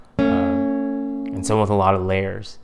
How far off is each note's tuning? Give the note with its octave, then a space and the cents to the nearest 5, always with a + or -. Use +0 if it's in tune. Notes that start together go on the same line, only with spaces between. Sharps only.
A3 +45 C#4 -5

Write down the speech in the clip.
um, and someone with a lot of layers.